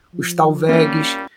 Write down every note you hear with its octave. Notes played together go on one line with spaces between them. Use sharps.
F3
G3 A#3 C#4 F4